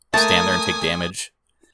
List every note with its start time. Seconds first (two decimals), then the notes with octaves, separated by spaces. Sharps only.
0.14 A3 A#3 G#5 A5 D#6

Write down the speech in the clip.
stand there and take damage.